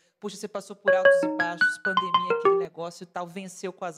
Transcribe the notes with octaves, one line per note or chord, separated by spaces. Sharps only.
C#5
C#5
D#4
G#6
F#6
F#6
C6
C6
A#4
G4